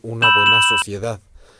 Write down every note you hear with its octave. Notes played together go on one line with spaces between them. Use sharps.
B5 E6 G6 E7 F#7
E7 F#7